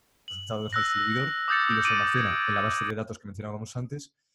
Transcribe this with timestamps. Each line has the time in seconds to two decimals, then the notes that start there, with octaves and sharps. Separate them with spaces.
0.28 F#7
0.73 E6 F#6 A#6
1.48 D6 D#6 G6 A6 C#7
1.85 D6 D7 D#7 F#7
2.16 G#6